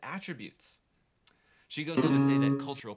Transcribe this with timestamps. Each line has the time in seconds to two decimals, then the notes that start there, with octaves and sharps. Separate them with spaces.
1.97 C3
2.04 D#3
2.10 C#3